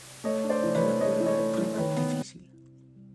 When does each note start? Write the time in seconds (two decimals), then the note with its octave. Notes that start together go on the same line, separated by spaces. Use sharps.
0.24 A3 C#5 D#5
0.44 D4
0.50 C5 D5
0.63 E3
0.75 B4 C#5
0.82 A3
1.01 A3 C#5 D#5
1.20 E3
1.26 C#5 D#5
1.39 A3
1.58 E3
1.77 D#3 B4 C#5
1.97 B3